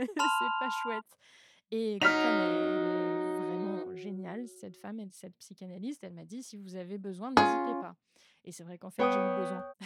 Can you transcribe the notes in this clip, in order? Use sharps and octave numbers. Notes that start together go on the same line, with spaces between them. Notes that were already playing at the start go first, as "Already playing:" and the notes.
A5 B5 C6 F6 F7
F#3 D#4 F6 B6 F7
C#4 F4 G#4
B3 C#5 G5 D#6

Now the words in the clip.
c'est pas chouette. Et comme elle, est vraiment géniale cette femme et cette psychanalyste, elle m'a dit si vous avez besoin n'hésitez pas. Et c'est vrai qu'en fait j'ai eu besoin.